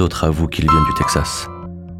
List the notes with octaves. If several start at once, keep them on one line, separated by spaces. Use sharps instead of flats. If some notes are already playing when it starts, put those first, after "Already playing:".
C6 E6
B5 D6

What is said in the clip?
autres avouent qu'ils viennent du Texas.